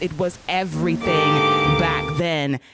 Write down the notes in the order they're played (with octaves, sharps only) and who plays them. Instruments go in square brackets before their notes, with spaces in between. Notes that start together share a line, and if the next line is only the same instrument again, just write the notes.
[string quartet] D#2
[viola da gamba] G#2 D3 G4 [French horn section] A#3 B3 A4 [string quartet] D6
[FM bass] D2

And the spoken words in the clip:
It was everything back then.